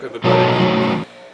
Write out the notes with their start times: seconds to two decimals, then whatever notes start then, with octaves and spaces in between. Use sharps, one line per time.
0.24 B2 F#3 G#3 D#4 A4
0.58 D#3 F#3 A3 C#4 F#4